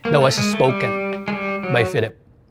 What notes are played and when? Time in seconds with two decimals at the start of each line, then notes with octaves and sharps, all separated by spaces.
0.05 A#3
0.21 A3
0.38 G#3
0.53 A3
0.69 G3
1.28 G#3
1.33 G3
1.63 F#3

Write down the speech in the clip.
that was spoken by Philip